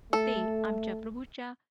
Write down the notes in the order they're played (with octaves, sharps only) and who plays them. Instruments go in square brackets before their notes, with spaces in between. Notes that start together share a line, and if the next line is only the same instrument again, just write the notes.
[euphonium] A3 [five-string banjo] A4